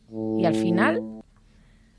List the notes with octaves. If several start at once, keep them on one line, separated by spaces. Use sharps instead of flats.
A2